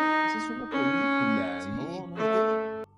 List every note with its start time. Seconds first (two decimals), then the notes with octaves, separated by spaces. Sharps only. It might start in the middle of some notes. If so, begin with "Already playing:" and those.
Already playing: D#4
0.71 C#4
2.16 A3